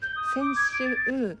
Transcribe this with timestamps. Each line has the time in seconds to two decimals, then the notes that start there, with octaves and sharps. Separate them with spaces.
0.02 G6
0.16 D#6
0.40 D6
0.56 G#6
0.73 D7
0.85 A6